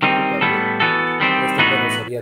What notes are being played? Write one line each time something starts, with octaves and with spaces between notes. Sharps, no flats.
D#3 G3 C4 D#4
A2 G3 B3 E4 A4
E3 B3 F#4 A4
D#3 G3 C4
A2 E3 B3 D#4 F#4